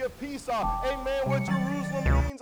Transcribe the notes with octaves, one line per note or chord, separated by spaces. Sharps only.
E1 G5 A5 D6
C3 G3 C#7
D#3 F#3 D5 A6
C#2 B2